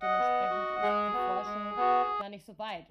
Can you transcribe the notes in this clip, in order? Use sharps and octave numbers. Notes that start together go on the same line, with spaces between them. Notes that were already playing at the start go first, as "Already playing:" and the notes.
Already playing: D#5 F#5
B3
F#4
G#3 G#4
B3 F#4
G#3
B3 F#4